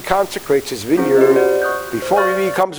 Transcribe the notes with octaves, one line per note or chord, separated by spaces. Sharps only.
C4 C#4 F4 G#4 C5
G4 A4 C5 D#5
F#4 C5 D5 D#5 F#5
C#6 D#6 F#6 G6
C5
D5 F5 C#6 F6 A6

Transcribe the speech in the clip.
consecrates his vineyard, before he becomes